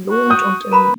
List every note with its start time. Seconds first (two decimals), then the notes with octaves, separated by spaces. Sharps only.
0.11 F#4
0.30 C#6 D#6 G6
0.71 A#4 B4 A#5 B5